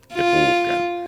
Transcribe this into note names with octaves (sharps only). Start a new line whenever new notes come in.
F4